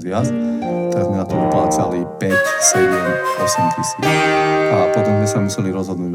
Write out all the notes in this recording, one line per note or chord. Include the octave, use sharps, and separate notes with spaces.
A#3 D4 G#4
F3 G5
D#2 F3 G#3 G4
C#5
D#5
F5
F#4
D#5
C5
C6
D#5
A5
D#3 G4